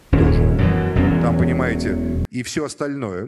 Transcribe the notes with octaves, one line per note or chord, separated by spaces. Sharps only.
D#1 D#2 G#2 C#4
F#2 B2 E3
E1 E2 F#3 C#4